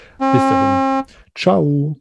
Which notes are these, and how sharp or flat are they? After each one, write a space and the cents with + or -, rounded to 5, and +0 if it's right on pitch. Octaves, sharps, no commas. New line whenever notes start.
C4 +45